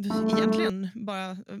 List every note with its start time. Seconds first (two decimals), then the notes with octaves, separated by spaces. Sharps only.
0.10 A3
0.33 A3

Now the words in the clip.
egentligen bara eh,